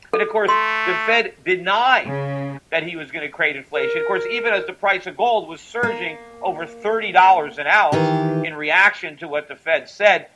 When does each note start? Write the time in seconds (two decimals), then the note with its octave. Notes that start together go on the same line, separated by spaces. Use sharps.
0.14 A4
0.48 A3 C6
2.05 C#3
3.73 A#4
5.83 A#3
7.92 D#3 E3 G4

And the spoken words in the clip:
And of course, the Fed denied that he was going to create inflation. Of course, even as the price of gold was surging over $30 an ounce, in reaction to what the Fed said.